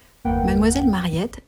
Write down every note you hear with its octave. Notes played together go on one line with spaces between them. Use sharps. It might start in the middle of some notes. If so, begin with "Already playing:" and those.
G1 E2 A#3 B4 F#5 G5